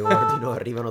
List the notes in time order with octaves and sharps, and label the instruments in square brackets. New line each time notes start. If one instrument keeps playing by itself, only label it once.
[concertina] A4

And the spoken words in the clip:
ordino arrivano